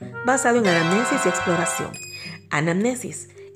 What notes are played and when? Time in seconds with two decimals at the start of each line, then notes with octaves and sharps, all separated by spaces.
0.13 A#4
0.65 F#3 C5 E5 G5
1.94 D#7